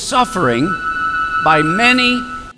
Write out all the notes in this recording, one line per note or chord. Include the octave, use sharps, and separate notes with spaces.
E6 F#6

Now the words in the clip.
suffering by many